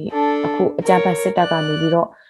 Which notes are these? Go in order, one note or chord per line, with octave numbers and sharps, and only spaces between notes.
D4 A4
A#4 C#5
D5 F#6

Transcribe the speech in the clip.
အခုအကြမ်းဖက်စစ်တပ်ကနေပြီးတော့